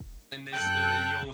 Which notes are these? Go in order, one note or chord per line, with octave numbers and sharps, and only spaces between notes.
F#2 A4 G5 F#6